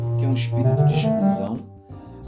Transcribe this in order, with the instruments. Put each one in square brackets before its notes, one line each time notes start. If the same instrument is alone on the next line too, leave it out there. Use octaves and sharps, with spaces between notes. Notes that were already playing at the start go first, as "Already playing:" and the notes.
Already playing: [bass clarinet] A#2
A#2
C3
D3
D#3
A3
G3